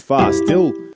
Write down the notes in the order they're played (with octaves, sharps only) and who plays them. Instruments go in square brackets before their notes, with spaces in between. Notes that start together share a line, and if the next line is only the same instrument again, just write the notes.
[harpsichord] F#2 C3 F5 [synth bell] E4 G4
[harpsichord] G3